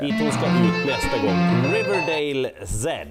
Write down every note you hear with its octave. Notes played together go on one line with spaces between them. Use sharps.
A3
B1
F3
A4
A#4
C#4
F3
B2
C5
A5